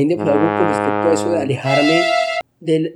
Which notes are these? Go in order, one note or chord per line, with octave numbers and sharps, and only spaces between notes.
G#2
E5 F5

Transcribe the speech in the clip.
India fue algo con respecto a eso de alejarme de,